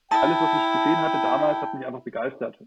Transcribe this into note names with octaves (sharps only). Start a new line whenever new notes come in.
E4 G5 A5